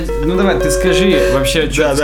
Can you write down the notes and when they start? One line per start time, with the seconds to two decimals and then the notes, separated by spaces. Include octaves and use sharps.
0.09 A#4
0.35 F#4
0.61 C#5
0.87 F#4
1.13 C#5